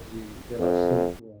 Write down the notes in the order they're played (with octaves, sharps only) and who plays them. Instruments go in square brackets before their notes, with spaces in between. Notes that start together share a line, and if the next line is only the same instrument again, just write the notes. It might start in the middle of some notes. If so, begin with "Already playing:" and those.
[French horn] F2